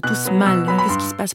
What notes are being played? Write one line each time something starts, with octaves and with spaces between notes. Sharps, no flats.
B2 F#6
F#3 B3
B2 E6
F#3 B3 B5
B5
G2 C6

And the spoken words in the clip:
tout ce mal? Qu'est-ce qui se passe